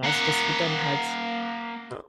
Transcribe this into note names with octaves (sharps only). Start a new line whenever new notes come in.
A#3 F#5